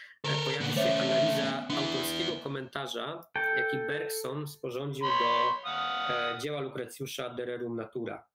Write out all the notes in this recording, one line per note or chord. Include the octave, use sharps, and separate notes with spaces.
D3 A4 A#4
A#2 B3
A3 C#4 C5 C#5 E5
E5
B3
B3 D4 E4
A4 G5
C#5 B5 C6
F5 F#5 D#6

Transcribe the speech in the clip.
E, pojawi się analiza autorskiego komentarza, jaki Bergson sporządził do e, dzieła Lukrecjusza De Rerum Natura.